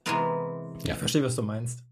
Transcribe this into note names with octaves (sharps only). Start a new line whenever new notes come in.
C3 E3 G#3 B3 A#4